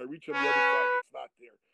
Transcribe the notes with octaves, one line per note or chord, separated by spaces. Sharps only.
C#4 B4